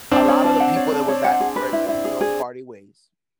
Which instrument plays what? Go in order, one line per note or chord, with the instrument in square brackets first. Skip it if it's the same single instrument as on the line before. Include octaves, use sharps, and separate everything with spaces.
[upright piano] C4 D4 [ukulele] A5
[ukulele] C#5
A5
F#5
C#5
A5
C#5
F#5
G#4
B4
E4
E4
G#4
G#4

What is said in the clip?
A lot of the people that was at Fred's studio party ways,